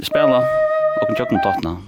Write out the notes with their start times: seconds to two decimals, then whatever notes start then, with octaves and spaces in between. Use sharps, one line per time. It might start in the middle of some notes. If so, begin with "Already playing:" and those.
0.12 D#5
1.17 E5
1.35 G5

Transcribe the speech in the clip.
spela og kan tjocka mot tattna.